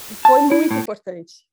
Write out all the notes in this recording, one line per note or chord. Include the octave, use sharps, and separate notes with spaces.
A5
E4
A2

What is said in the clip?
foi muito importante.